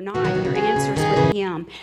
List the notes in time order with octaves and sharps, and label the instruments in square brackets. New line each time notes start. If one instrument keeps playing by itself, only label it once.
[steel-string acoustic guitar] B2 D#3 [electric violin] F#4
[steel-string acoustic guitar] D#3 F#3
B2 D#3
C#3
[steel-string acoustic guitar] B2 [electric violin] G#4
[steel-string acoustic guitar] C#3
[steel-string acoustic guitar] B2 D#3 [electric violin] G#4
[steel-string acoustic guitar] C#3 E3